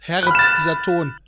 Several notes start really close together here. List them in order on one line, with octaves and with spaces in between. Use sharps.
F#6 B5 F6 E7 A6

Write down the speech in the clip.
Hertz, dieser Ton.